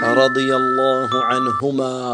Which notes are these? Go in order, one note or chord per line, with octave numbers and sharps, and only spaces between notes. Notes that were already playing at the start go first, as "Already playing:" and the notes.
Already playing: E6 A6
E6
D6
D6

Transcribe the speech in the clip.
radiyallahu anhuma.